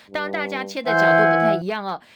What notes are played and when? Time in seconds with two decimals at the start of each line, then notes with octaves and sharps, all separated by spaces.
0.10 G2
0.86 E3 C5 E5 F#5 G#5